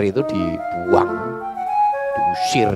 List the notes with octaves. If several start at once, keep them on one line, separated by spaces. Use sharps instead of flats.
D#4
E5
F5
F4
A3
G5
F#5
G#5
C#5
G#5
F#5